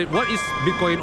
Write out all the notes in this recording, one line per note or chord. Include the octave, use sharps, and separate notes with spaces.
C6 D6 G#6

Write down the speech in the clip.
it, what is Bitcoin